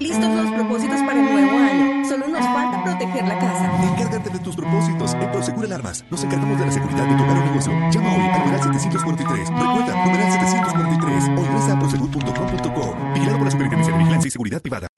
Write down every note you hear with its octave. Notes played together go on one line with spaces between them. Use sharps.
A3
C#4
B3
F#3
E3
B2
C#3
C#3
E3
F#3
C#3
E3
E3
B3
F#3
E3
C#3
C#3
B2
C#3
E3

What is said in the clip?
Listos los propósitos para el nuevo año. Solo nos falta proteger la casa. Encárgate de tus propósitos. En Prosegur Alarmas nos encargamos de la seguridad de tu hogar o negocio. Llama hoy al numeral 743. Recuerda, numeral 743 o ingresa a prosegur.com.co. Vigilado por la Superintendencia de Vigilancia y Seguridad Privada.